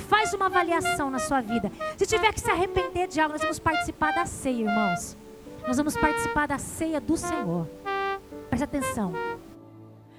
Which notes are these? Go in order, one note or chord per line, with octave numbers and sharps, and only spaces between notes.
F5
G5
F5
D#5
F5
D#5
F4
A#4
C5
D#5
F5
G5
F5
D#5
A#4
F4
G4
C5
A#4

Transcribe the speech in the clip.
Faz uma avaliação na sua vida. Se tiver que se arrepender de algo, nós vamos participar da ceia, irmãos. Nós vamos participar da ceia do Senhor. Preste atenção.